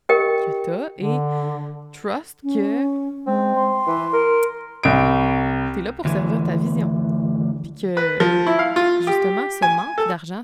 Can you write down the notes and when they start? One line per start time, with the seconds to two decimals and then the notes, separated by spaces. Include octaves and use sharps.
0.09 G4 A#4 D#5 G5
0.98 D3
2.43 C#4
3.27 G#3 C4
3.56 C6
3.87 E3
4.13 A#4
4.83 C2 D7
6.05 D2 E3
7.97 B4
8.20 F3
8.47 E4
8.59 F5
8.76 F4
9.07 G4
9.62 G#5
9.98 A4